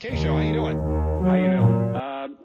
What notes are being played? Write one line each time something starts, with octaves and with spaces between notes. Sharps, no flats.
D#2
D#2
F#3
A#2